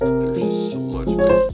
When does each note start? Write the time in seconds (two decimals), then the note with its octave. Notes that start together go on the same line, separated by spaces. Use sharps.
0.01 C3 A#4
0.36 F3
0.41 G#3
0.72 C3
1.07 F3 G#3
1.19 C#5
1.29 C5